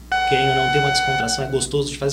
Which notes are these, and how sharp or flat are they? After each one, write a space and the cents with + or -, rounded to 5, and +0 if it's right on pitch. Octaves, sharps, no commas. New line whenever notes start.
F#5 +20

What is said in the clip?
querendo ou não, tem uma descontração, é gostoso de fazer.